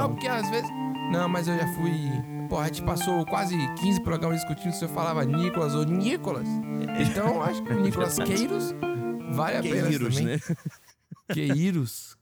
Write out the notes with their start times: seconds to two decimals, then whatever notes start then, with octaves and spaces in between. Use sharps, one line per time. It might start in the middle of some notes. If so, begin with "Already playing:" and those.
Already playing: D3
0.17 G3 A#5
0.43 D3 A5
0.64 A5
0.69 C4 A#5
0.95 D3 A#5
1.20 G3 A#5
1.46 F3 A5
1.72 D3
1.99 D3
2.23 D3
2.50 D3
2.76 F3
3.01 E3 G5
3.27 E3 G5
3.53 E3 A5
3.79 A#3 A#5
4.04 E3
4.30 E3 F5
4.56 G3
4.82 D3
5.08 A#3
5.34 A#3 E5
5.44 D5
5.54 A#3 E5
5.85 D3
6.12 D3
6.37 A3
6.63 D3
6.88 A3 F5
7.14 A3 E5
7.40 A3 C5
7.65 D3 A#4
7.91 D3 A4
8.17 A#3 G4
8.34 E4
8.43 D3 F4
8.70 D3
8.83 F4
8.95 A#3
9.20 E3
9.47 A#3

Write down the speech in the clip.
legal porque às vezes. Não, mas eu já fui. Pô, a gente passou quase 15 programas discutindo se eu falava Nicolas ou Nicolas. Então, acho que o Nicolas É verdade. Queiros vale a pena Queiros, também. né? Queiros.